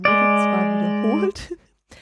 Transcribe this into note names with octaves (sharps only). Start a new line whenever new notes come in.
G#3 D5